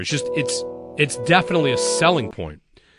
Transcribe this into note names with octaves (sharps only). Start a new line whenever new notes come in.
E2 B2 F#3 B4
B4
A2 F#3 A3 B4